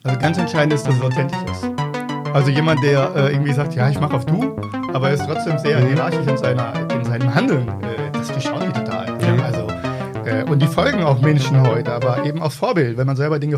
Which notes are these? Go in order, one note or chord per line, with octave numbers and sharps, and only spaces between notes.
G3 F5
G2 G5
A#3 A5
E3 B5
A3 B5
C3
A#5
C3
A5
F3
F#3 A#5
F#2 C6
B3
D3 B5
B3 B5
D3 B5
D3 C6
F#3 C6
B3 A#5
A#5
B2
B5
D4
C6
F#3
G3 C#6
C#3
B3
E3
G#3
F#2
C#4
D#3
A3 C#6
G#2
C#6
C4
C6
F3
F#3 F#5
G2 F#5
A#3 F5
D#3 E5
A3 D5
C3 C#5
C4 B4
E3 A#4
A3 C5
G#2 C#5
C#4 D#5
E3 D5
A#3 C#5
A#2
C#4
G3
F3
G2
G#3
D3
A#3 D5
C#3 D#5
D4 D#5
F#3 E5
A3 F5
A#2 E5
A#2 D#5
F3 D5
D#3 C#5
F2 D#5
F2 E5
C3 D#5
G3
A2
C4
E3
E3 D5
E2
G#3 D#5
C#3
F#3 D5
C3
A#4
C3
A4
D#3
A3 B4
C#3 C5
D4 C#5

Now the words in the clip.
Also ganz entscheidend ist, dass es authentisch ist. Also jemand, der äh, irgendwie sagt, ja, ich mache auf du, aber ist trotzdem sehr hierarchisch in, seiner, in seinem Handeln, äh, das durchschauen die total. Ja, also, äh, und die folgen auch Menschen heute, aber eben aus Vorbild, wenn man selber Dinge